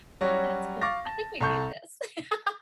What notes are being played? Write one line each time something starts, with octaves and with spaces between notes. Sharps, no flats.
F#3 G3 C#4 F#4
F5 C#6 D6 A6 A#6
A5
C2 A4 C#6 G6